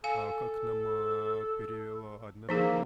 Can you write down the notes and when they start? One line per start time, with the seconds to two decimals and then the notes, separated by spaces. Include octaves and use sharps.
0.04 A4 F5 G#5
2.49 F3 A#3 D#4 G#4